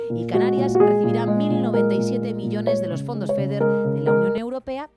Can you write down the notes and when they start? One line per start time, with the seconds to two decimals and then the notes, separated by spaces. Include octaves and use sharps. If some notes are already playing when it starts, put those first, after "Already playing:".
Already playing: A#4
0.10 A#2
0.33 G#3 F#4
0.57 A#2
0.75 F#4
0.80 G#3 G#4
1.04 A#2
1.28 G#3
1.50 A#2
1.74 G#3 A#4
1.97 A#2
2.20 G#3
2.43 A#2
2.67 G#3 C#5
2.91 C#3
3.14 G#3
3.29 C#5
3.37 C#3
3.60 G#3 A#4
3.84 C#3
4.07 G#3 A#4